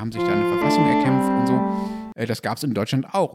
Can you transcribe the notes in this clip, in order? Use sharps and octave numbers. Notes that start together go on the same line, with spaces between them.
F3 F4
A3 D4
G3 C4
A3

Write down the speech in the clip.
haben sich da eine Verfassung erkämpft und so. Äh, das gab es in Deutschland auch.